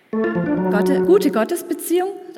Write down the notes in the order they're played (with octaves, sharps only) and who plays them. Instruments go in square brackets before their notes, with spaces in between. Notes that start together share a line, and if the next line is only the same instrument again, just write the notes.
[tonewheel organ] A3
F4
F3
D4
F#3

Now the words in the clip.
Gott, gute Gottesbeziehung,